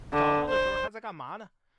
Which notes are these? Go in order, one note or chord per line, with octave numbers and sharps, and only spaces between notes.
D3
C5